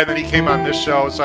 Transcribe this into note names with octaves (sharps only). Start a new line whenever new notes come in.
E4
D2
E3
G4
E4
D#4
E2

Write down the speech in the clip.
And then he came on this show, so